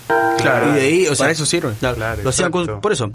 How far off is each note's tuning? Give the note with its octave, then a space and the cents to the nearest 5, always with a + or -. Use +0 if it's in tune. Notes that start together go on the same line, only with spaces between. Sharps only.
E4 +35 A#4 -5 G5 +0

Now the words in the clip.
Claro. Y de ahí, o sea, Para eso sirve. Claro, Claro, lo hacían con- por eso.